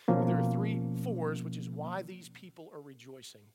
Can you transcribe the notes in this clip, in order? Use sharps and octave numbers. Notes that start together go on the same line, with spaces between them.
B2 F3 A#3 C#4